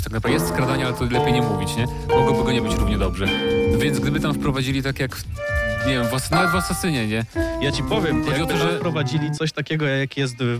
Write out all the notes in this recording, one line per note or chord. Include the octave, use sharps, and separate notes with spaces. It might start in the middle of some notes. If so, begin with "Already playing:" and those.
B1 F2 E3 C5 A#6
D3 A#3
F2 A2 C3 A#4 G5
A#1 F3 D6
C#2 A#3 C4 D4 A#4 G5
D5 F5
G4 F5
E4
C3
D#3
D#4
C4
G#4
B2
B2
D3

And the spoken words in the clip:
tak naprawdę. Jest skradanie, ale to lepiej nie mówić, nie? Mogłoby go nie być równie dobrze. Więc gdyby tam wprowadzili tak jak, nie wiem, w, As- nawet w Asasynie, nie? Ja ci powiem, Chodzi o jakby to, tam że- wprowadzili coś takiego, jak jest w